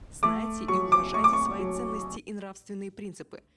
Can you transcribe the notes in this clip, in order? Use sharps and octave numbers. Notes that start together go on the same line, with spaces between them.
A3 D6
F#3 C#6
D6
A3 C#6
D6
C#6
F#3